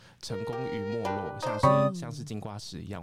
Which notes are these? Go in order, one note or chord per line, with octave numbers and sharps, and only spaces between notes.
A#4
G4
D4 G4 B4
D4 D#4 C5
C#3 C4 G4 C#5 D5 B5 D#6